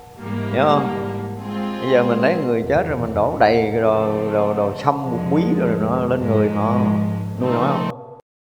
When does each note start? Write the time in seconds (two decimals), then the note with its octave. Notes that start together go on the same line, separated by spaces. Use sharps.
0.19 G#2 E3 G3 A#3
1.39 G#3 C4 F4 G#4
2.59 E2 C3 E3
3.79 C#3 F3 A3 C4
4.99 F2 D3 F3 G#3
6.19 G#2 F3 G#3
7.39 C#3 F3 A3 C4 D#4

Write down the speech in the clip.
hiểu không? Bây giờ mình lấy người chết rồi mình đổ đầy rồi đồ đồ xăm quý rồi nó lên người họ. Nuôi nổi không?